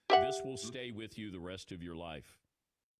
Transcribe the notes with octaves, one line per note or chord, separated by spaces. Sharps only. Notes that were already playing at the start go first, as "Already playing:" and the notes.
G4 E5 F#5